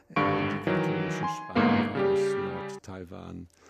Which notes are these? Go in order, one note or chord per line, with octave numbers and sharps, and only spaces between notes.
G#1 G2 D3 F5 C#6 D7
D#3 E3 F#3
G#5 C6
G1 G#2 A#3 B3 A#4 F5
C#3 G3 G4